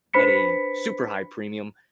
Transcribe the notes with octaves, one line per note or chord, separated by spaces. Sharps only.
D4 B4 C5 B5 B6 C#7